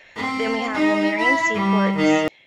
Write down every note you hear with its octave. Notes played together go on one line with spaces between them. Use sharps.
C4
D#4
E4
G3
D#3